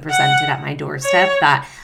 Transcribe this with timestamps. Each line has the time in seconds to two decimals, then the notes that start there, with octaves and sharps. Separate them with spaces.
0.10 F#5
1.04 C#5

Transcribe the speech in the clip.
presented at my doorstep that